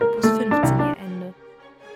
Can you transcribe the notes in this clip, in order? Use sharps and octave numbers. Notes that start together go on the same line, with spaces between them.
A#4
A3
D4
C2
D4